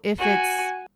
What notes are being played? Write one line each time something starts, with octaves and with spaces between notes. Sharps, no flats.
F#4 G#5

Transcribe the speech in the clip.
if it's